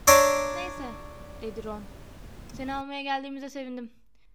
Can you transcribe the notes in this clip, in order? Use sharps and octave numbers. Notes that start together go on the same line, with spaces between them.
D4 C#5 D5 E5 A#5 C6